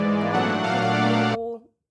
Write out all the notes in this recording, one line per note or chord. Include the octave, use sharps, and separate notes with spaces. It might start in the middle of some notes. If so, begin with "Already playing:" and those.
Already playing: G#2 E3 G#3 D5
A#2 F#3 A3 D4 F#5
F5
D5